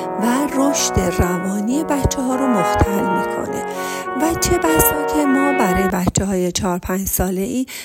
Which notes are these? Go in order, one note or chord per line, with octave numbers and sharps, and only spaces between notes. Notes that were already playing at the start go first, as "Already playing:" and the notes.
Already playing: E2 B2 F#3
B3
B2 F#3 E4
F#4
G#2 F#3
F#2 D#3 F#3
B2 G#3
G#4
A#2 G#3 A#4
F#2 C#3 F#3 G#4
F#4
A#2 F#3 F#4
F#4
F#2 D#3 F#3 A#4
A#4
A#2 F#3 F#4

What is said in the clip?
و رشد روانی بچه ها رو مختل می‌کنه. و چه بسا که ما برای بچه های چهار پنج ساله ای